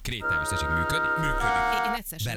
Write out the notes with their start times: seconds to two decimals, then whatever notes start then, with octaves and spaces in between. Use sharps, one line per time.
0.23 C#2 D#4 F6
1.41 A#3 F#5